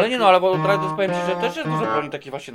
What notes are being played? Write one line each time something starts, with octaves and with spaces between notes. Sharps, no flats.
D#3
F3
D#3
A2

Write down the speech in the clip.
Ale nie no, ale bo Outriders powiem ci, że też jest dużo broni takiej właśnie